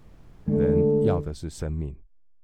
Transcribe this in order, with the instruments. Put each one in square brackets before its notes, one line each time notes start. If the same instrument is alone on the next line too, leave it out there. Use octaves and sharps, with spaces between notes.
[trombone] D3 [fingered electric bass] G#3 A3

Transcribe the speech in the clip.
人要的是生命，